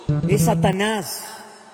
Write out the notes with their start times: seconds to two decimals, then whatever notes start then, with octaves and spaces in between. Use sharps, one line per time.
0.09 D3
0.23 E3
0.31 D3
0.39 E3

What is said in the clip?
es Satanás.